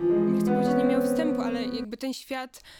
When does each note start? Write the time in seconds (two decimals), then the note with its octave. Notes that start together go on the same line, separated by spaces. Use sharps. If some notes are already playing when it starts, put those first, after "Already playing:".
Already playing: E3 F3
0.10 G#3
0.47 B3
0.65 C#4
0.84 C4